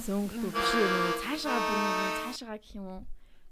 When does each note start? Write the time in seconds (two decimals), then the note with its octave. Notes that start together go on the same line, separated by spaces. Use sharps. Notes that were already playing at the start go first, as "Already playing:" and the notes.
0.54 E3 F3 A#3
1.46 A3 D#4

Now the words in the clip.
сөнгөдөө биш ээ нөө нэг цаашаа бүр нэг юм цаашаа гэх юм уу.